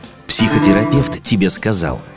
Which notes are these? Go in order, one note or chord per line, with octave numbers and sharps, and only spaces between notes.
A2
D3
E3